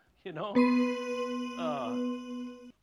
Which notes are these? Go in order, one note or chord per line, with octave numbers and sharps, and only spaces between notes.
B3 B4 C6 D#7